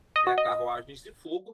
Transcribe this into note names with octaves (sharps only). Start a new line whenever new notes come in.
D#5
F#4
D#5